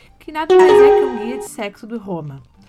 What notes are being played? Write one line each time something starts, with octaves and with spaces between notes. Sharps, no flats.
F#4
A#5
G#4
G5